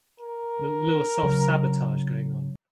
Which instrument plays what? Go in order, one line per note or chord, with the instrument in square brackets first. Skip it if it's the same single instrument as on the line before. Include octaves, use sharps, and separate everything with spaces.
[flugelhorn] A#4
[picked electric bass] C#3 F#3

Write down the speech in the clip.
A little self sabotage going on.